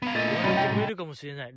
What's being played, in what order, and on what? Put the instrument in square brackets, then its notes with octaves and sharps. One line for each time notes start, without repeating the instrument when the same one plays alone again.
[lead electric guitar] B3 F5 [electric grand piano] B5
[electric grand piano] A#2 A3 A6 [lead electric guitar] E4 D#5
[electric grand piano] F#2 B5 [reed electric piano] C3 F#3
[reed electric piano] G5 A6
A2 C3 G#3